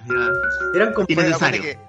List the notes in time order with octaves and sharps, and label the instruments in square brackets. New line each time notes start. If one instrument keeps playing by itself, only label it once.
[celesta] F#4 F6
C#5 F6
C#5 F#6
F#4 F6
C#5